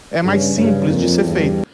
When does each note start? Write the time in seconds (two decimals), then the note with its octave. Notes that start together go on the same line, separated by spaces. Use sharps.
0.23 G2 C#3
0.56 G2 C#3
0.88 F2 A#2
1.21 E2 G2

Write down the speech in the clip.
É mais simples de ser feito.